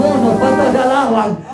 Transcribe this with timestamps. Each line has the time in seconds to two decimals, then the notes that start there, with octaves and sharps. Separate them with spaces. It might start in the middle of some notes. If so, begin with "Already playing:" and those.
Already playing: A#1 G#2 G3
0.36 D#4 G4